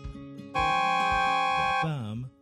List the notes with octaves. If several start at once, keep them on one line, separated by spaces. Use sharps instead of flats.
C5 G5 G#5 C#6